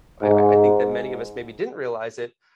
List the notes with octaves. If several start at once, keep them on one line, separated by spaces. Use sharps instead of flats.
G#2